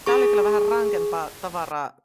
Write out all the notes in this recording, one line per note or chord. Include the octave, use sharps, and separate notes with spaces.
G#4 C#6